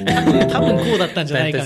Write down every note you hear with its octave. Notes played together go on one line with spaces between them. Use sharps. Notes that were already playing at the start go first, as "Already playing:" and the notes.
Already playing: G2
E2 F#5
C3 E5
E2 E5
C5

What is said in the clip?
多分多分こうだったんじゃないかみたいな。